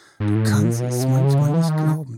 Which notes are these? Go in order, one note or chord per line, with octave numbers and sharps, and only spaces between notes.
G#2
A2
G#2
A#2
B2
C3
C#3
D3
E3
D#3